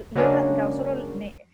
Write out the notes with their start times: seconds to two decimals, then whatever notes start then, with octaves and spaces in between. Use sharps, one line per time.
0.15 C#3 F#3 G#3 A#3 C#4 D4